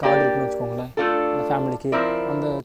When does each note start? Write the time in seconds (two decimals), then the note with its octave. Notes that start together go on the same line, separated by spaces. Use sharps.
0.03 A#3 D4 G4 D5
0.97 A3 D4 F4 A4
1.92 F3 C4 E4 A#4 D5